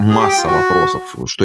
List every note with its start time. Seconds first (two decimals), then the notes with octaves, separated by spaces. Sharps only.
0.10 G#4
0.19 G4
0.28 G5
0.38 F4
0.47 F#4